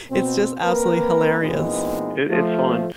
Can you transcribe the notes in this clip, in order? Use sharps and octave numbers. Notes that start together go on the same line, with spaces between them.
B2 C4
A#3 C4 A#4 B4
A#2 E3 G#3 B3 C4 D#4
F3 A3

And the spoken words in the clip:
It's just absolutely hilarious. It, it's fun.